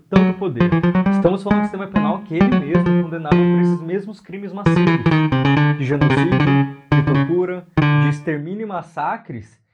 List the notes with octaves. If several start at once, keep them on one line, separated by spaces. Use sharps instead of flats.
F#3
F3
E3
F3
F#3
G3
G#3
G#3
G3
F#3
F3
F3
F3
E3
F3
E3
E3
D#3
C3
C#3
D3
D3
C3
C#3
C3
D3
C#3
D3
D3
C#3
D#3
D3